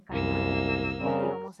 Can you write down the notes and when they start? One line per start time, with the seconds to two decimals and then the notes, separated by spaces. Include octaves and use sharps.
0.12 C2 F#2 A#3 E6
1.00 C#3 G3 C4 A#4